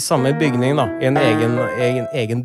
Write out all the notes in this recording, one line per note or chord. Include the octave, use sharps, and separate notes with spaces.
A#3
B2
E4
D#3
C5
E5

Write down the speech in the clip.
samme bygning, da. I en egen, egen, egen